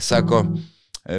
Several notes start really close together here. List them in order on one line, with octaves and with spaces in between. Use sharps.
F#3 E3 G#2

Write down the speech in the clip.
sako, e,